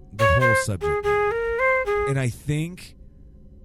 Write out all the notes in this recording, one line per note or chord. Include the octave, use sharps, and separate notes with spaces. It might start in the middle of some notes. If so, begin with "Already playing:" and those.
C#5
C5
G#4
G#4
A#4
C5
G#4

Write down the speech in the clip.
the whole subject matter. And I think